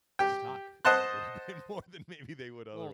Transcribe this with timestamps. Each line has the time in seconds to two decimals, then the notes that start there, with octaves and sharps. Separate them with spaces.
0.19 G4 G5
0.85 C5 D#5 F#5 A5 C6 F#6